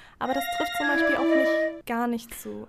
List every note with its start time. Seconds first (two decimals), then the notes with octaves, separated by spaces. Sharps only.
0.21 F5 A#6
0.82 E4 D5 G#6
1.29 D#5